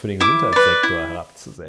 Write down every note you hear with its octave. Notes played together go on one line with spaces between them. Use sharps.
E4 D6
B4 D5
E4